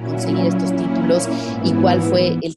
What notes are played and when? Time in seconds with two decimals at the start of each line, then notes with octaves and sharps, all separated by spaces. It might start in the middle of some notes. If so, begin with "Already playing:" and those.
Already playing: A#2 F#3 C#4 E4
0.65 A#2 A#3 C#4 E4
1.43 G#2 E3 B3 E4